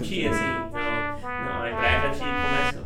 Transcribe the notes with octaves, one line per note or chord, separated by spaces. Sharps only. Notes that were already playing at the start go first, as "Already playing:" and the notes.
E4
D4
B3
A3
B3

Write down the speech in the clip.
ti, Sim. assim, então, não, a Embraer já te começa,